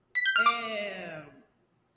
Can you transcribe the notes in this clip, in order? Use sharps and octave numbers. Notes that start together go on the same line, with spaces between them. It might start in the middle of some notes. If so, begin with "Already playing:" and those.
B6
G6
F6
D6